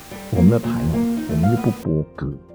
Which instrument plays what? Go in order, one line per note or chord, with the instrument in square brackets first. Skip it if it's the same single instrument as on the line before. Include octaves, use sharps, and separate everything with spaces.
[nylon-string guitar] G3
A#3
A#2
A#3
D#4
A3
F5
B3